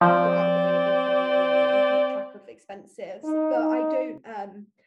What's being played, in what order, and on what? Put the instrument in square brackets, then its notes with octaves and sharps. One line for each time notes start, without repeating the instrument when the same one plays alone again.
[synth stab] F3 [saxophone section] C4 D5
[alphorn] D#4
D#4